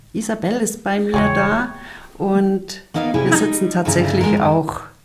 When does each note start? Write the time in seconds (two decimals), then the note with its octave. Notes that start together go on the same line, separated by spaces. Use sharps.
1.14 E2 C#3 E3 G#3 G#4 C#5 G5
2.94 A#3 B3 D#4 A#4 D#5 F5
3.14 C3 G3 E4 G#4 G#5
3.33 G3 D#4
3.85 D2 G2 C#3 E4 G#5 A#5
4.21 D2 G2 G#3 D4 A#4
4.37 F2